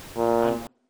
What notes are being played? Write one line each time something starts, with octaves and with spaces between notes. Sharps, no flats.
A#2